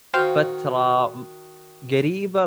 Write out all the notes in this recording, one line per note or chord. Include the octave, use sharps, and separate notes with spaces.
D#3 F#4 C5 F5 G5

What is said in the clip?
فترة قريبة